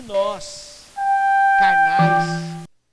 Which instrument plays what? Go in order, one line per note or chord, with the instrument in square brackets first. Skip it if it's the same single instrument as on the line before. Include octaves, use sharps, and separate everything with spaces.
[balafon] D5
[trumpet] G5
[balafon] E3 F4